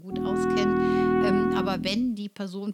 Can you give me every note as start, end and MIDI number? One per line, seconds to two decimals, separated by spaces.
0.12 2.06 28
0.12 1.69 66